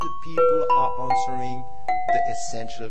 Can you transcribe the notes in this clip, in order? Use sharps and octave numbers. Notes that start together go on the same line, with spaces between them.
C#6
B4
B5
G5
F#5
F5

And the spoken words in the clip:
the people are answering the essential